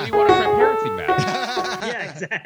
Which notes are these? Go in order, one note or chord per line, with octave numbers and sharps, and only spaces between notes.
G#4
F#4
G#4
A4
F#4
F#4